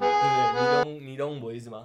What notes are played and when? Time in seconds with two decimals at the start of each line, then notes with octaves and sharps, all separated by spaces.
0.01 B3 G#4
0.54 B3